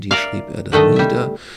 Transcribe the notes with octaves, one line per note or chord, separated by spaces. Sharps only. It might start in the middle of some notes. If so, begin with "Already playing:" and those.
A#4 D5 E5 F5
D3 D#3 A3 A4 D#5
G3 E5